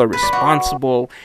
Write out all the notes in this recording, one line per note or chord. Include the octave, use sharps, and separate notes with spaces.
B4
D5
F#4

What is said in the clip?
are responsible,